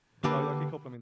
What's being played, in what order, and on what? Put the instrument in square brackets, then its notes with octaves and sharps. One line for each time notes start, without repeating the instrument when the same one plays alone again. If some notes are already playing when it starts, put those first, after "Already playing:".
[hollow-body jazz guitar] D3 A#3 G4 B4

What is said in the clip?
Ja, jag kan koppla mig